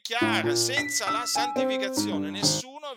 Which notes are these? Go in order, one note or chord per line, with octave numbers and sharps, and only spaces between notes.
A2
A#2
B6
E6
G#5
C4
G#2
G2
G#1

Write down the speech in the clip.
chiara, senza la santificazione nessuno